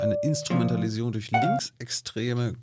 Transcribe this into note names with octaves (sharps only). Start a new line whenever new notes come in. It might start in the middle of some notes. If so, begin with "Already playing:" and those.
Already playing: D5
C2 A#2 F3
F#5
C#3 F5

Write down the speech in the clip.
eine Instrumentalisierung durch linksextreme